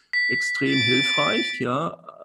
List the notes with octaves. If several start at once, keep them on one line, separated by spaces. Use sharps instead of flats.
B6
A6 D7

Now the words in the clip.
extrem hilfreich. Ja.